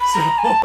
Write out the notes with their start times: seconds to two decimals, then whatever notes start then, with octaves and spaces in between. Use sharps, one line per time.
0.01 B5
0.14 A#5
0.38 G#5
0.45 A5